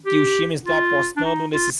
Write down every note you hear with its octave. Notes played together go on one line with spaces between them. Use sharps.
G4
F4
D4
D#4
F4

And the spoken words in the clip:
que os times estão apostando nesses